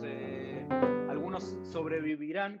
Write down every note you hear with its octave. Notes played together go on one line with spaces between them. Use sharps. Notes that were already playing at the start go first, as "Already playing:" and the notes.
Already playing: A#2 G#3
F#2
D3
C4
G3 B3
F#2
F#2
C#3